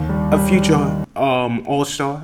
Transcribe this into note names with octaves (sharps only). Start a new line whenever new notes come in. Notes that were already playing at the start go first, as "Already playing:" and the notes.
Already playing: D#2
G3
G3
G3
D#3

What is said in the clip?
a future um, All Star.